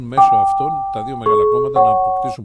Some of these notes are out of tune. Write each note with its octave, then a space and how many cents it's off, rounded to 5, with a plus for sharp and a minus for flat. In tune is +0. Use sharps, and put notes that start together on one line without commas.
G5 +0 D6 +0
G#4 +40 C#6 +0
C#5 -5 F#5 +15 C#6 -5